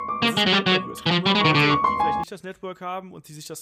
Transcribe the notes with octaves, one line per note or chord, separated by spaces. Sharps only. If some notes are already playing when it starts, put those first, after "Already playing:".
Already playing: C6 C#6
D6
A#3
G#3
F#3
G3
F#3 C#6
E3
F3
G3 B5
G#3
D#3 C#6
D3 D6
C#6
C6
G#5